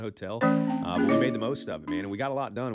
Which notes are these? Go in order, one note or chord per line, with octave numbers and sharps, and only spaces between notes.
E3 A3 C#4 C5
C4 G5
A#3 C#4 F4 G#4 G5
D3 E4 C#5 D#5 D6
D4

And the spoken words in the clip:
hotel. Uh, but we made the most of it, man, and we got a lot done.